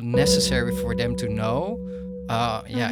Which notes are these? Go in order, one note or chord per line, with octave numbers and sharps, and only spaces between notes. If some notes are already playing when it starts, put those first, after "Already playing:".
C#2 F#3 B4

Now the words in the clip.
necessary for them to know? Uh, yeah,